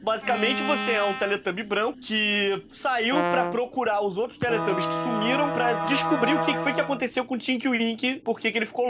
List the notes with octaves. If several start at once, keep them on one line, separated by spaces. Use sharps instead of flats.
G#3 C4
F3
E3 D#5